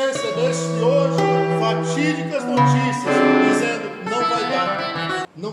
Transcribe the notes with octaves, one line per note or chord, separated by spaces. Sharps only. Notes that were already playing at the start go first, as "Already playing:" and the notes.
C#5
E3
G4
B3
C#3
F2 D3 F#3 G#3 C4 D4
A4
E4
B3
C4
G3
E4
E3
F#4